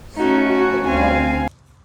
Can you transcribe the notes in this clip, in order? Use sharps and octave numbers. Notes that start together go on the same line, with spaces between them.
A3 C#4 D#4 F#4
F#4
D2 C4 F5 G#5